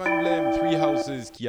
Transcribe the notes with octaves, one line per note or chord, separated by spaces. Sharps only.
E4 D5 G5